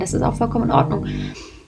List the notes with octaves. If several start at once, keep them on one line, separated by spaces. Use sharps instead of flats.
G1
G1
D#3
G1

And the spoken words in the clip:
Das ist auch vollkommen in Ordnung.